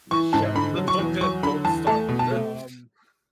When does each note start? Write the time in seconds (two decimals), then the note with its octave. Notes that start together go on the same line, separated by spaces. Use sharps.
0.11 E3 C#6
0.33 G#2 A5
0.55 D3 B5
0.77 F#3
0.88 C#6
0.99 E2
1.21 F#3 C#6
1.43 D3 B5
1.65 E2 A5
1.87 A3 A5
2.09 B2
2.19 A5
2.31 A3